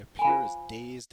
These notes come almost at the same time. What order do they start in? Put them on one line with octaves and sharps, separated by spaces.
G#5 B5 F5 F4 C5